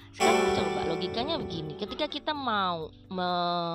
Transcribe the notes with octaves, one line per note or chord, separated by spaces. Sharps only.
G3 A3 F#4 G4 C5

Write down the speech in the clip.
Sekarang coba logikanya begini, ketika kita mau me